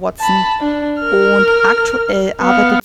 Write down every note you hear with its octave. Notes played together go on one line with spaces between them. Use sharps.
A5 B5
D4
A#4 F6
B3 F5